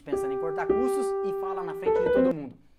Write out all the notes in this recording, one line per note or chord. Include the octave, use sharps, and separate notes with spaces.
G4
G4
A4
B4
B4
C4